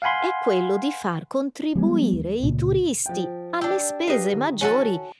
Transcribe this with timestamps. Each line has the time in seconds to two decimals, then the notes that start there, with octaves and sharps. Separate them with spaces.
0.02 F5 F#5 G#5 B5 C6
1.75 F3 G3 G#3 B3
2.13 D#2
2.43 C#2 A#2
3.06 F3 G5
3.61 D4 G4 E6
4.07 G4 B4 D#5 F5
4.34 D#3
4.61 C#4 F#4 A4